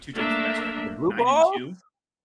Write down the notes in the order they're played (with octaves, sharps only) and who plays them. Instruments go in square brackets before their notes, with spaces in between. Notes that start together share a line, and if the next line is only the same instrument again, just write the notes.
[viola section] A3 A#3 D4 A#4 E5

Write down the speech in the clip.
two teams the best record. The They're Blue nine and